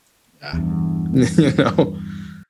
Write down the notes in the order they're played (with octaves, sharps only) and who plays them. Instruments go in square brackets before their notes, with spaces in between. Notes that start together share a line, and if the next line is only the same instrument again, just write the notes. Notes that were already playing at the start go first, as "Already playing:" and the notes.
[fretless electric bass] E2 G2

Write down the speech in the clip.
Yeah. you know?